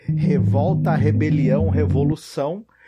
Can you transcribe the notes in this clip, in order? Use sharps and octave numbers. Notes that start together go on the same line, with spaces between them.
D#3
F#3
G#2
B3
D#3
G#3
G#2
B3
D#3
G#3
F#2
B3
D3